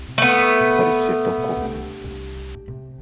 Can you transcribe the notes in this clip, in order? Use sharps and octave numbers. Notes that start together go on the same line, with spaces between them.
A3 B3